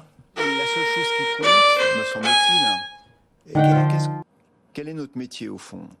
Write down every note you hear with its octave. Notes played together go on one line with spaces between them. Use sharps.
A#4
D5
C5
G#5
D3 D#3 F#5 G5
F3 F4